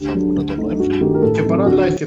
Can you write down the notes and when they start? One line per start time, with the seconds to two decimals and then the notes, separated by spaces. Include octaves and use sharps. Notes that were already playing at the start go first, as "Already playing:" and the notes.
Already playing: D2 G4
0.15 D3 F#3
0.36 D2
0.58 D3 A3 D#4
0.79 G2 F#4
1.01 D#3 A3 D#4 G4
1.14 A#4
1.22 A2 A4
1.44 F#3 C4 D#4
1.66 D2 F#4